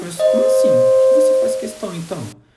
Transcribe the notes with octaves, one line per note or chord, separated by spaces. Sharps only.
C5 D#5